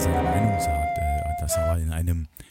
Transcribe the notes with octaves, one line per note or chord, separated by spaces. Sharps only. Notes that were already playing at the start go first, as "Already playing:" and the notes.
Already playing: C#3 E3 G3 C4 D#4
F#5
F#5
F5
E5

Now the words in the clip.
seine Meinung sagt, äh, das aber in einem,